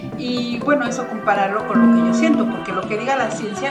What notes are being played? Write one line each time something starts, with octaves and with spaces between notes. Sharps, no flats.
A#3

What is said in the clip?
y bueno, eso compararlo con lo que yo siento, porque lo que diga la ciencia